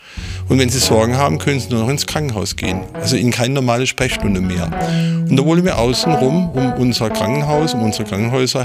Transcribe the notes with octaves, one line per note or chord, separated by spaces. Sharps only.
F#2
E2
F#2
F#2
E2
F#2
A2
D#3
E3
G#3
A3
A3
A3
F#3
E3
E3
F#3
E3
A3
G#3
A3
B3
A3
A3
B3
G#3
F#3
F#3
A3
A3
B3
A3
G#3
F#3